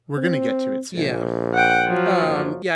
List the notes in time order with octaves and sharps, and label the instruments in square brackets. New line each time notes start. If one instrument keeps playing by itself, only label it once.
[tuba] C4
A#1
[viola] F#5 G5
F3 F#3
[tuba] F#1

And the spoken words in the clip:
We're to get to it soon. Yeah. Um. Yeah.